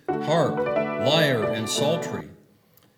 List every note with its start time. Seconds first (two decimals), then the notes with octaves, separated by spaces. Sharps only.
0.08 D3 A3 F#4
0.43 D3 A3
0.57 B4
0.66 D5
0.75 D3 A3 E5
1.09 D3 A3
1.42 B2 A3 D5
1.76 B2 A3